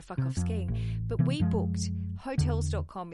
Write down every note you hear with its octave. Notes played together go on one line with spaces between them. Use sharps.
C3
F2
A1
C3 E3 B3
F#2 F3 G#3
E2 D3